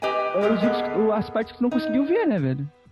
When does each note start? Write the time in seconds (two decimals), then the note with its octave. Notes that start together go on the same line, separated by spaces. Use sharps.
0.02 G4 B4 D#5 G5 G#5
0.41 G#3 B3 G4 A#4 D#5
0.61 A#3 B3 G#4 A4
1.71 D#4